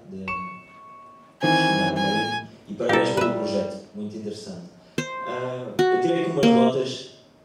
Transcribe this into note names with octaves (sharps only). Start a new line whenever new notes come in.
C#6 C#7 E7
D#3 E3 C4 G#5
G#5
G3 E4 G4 A4 F5
B4 E5
C5
F#4
A#3